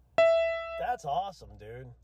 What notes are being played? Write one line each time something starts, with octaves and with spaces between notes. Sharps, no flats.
E5